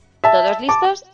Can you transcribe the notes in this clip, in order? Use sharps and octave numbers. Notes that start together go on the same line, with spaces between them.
E5 A5
A5 D6